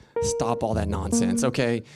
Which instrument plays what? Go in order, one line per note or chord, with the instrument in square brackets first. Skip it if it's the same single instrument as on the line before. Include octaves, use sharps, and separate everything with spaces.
[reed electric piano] A#4
E2
A#3